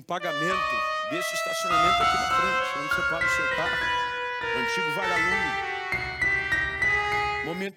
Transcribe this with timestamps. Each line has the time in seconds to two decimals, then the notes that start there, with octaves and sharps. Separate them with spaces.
0.21 D5
0.50 D#5 C#6
1.11 E5
1.70 F5 D#6
1.85 E6
2.01 F#5 E6
2.31 C5 E6
2.61 C#5
2.91 F6
3.21 C5 B6
3.51 B4 A#6
3.66 A6
3.81 G#6
4.12 B4
4.41 A#4 A6
5.02 A4 A#6
5.16 B6
5.31 G4 B6
5.62 F#4
5.92 C7
6.22 G4 B6
6.52 A#6
6.82 G#4 B6
7.12 C7